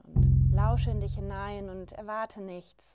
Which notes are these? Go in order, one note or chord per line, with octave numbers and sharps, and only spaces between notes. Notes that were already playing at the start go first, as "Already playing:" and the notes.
F1 C2